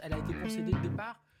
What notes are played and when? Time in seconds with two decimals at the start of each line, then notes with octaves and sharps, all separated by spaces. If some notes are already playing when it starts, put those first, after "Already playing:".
0.12 G#1
0.31 D2
0.44 A3
0.72 G2 C3 D#3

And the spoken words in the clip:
elle a été pensée dès le départ.